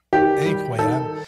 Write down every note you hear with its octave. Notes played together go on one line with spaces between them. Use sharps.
D#3 G4
G3
D#3 A4